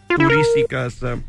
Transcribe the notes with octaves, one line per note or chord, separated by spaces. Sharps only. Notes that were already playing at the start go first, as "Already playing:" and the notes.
F4
E4
A#4